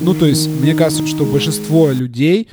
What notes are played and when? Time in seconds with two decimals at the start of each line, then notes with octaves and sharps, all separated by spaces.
0.01 D#3
0.32 D#3
0.63 D#4
0.94 D#4
1.24 G#3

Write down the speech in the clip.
Ну, то есть, мне кажется, что большинство людей,